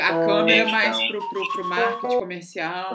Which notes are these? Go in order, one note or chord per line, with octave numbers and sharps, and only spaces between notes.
E3 B5
A5
A#5
C6
C#6
C#6
C6
A#3
C#6
B3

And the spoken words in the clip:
A câmera mais Então- pro, pro, pro marketing comercial.